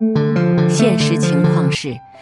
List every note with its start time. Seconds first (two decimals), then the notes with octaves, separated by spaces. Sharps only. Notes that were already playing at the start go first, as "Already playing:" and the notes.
Already playing: A3
0.15 D3
0.36 F3
0.57 D3
0.79 A3
1.00 D3
1.23 F3
1.44 D3